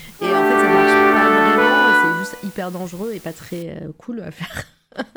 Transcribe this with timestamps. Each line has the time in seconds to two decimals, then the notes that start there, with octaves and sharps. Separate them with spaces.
0.21 A3 D4 F#4 G4
0.67 G4
1.12 A4
1.58 B4